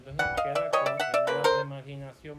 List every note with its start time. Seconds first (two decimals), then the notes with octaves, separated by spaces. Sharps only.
0.19 E3 G3 F#5
0.37 D#5 F5
0.55 D5 E5
0.73 E3 G3 C#5 D#5
0.86 D5 E5
1.00 E5 F#5
1.14 D5 E5
1.27 C#3 F3 A#3 B4
1.44 A#4 C5